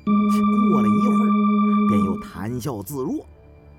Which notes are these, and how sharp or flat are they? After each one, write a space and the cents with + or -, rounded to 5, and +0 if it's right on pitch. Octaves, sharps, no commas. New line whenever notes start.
G#3 +0 D6 +0